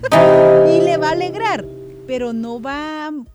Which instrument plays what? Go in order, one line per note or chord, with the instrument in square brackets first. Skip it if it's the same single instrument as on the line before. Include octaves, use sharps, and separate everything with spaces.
[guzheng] C3 E3 D#4